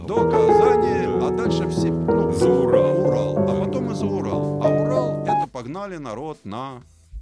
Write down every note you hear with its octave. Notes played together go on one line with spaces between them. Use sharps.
E2 A#4
A4
E2 G#4
G#4
B2
F#3
E2
E2
E2 A#4
F#3 B4
D3 C5
D3 C5
G2 C#5
D3
G2
D3
D3 D#5
D3 D#5
G#5